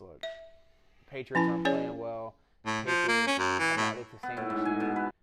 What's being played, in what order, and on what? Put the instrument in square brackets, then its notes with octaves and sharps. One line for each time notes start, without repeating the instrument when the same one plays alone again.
[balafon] E5
F3 C#4 E4 A5
C#4 G#4 C#5 D5
[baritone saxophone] A2
F3
A#3
C#4
F#2
E3
A2
[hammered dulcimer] B3
A2
G#2
G#5
B2
B4